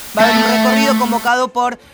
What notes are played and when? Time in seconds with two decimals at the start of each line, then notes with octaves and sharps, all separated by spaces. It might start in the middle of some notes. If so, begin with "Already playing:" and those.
0.20 A3 A5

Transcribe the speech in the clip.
va a haber un recorrido convocado por